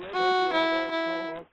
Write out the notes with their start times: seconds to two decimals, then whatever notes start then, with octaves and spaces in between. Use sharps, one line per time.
0.13 F#4
0.53 E4
0.91 E4